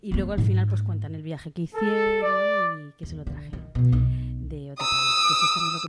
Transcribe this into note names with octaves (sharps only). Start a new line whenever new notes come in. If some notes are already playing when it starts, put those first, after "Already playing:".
A3 B3
G#2 A#3
A4
D5
E2
D3
D#3
B2 D#3
B1 D#4
D#6 E6